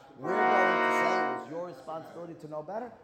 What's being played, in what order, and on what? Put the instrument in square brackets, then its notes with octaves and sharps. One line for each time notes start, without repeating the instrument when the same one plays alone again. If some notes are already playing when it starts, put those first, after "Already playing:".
[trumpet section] A#3 D#4 E4 F#4 C5 F#5